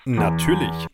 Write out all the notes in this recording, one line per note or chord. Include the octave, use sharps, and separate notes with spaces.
E2